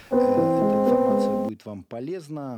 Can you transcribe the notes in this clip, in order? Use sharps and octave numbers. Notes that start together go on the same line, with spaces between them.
B3 C4
E3
G#3
B3
G#3
B3